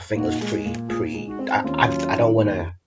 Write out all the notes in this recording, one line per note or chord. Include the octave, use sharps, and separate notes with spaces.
A#2 D#4 F#4
G#3
A#2
A#2 F4 G#4
G#3
D#4 F#4
C4
D#2 C#4 F4
F#3
D#3
D#2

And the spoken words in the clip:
think it was pretty, pretty. I, I, I don't want